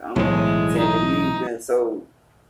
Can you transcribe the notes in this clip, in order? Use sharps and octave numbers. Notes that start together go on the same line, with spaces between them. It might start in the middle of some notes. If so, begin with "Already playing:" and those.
B1 A2 E3 G#3 C4
D#4